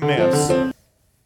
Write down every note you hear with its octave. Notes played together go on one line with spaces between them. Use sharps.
D3
F3 C4
D3
F3 C4